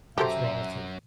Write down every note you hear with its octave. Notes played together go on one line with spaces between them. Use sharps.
F#2 F#4 G4 A4 C5 E5 A#5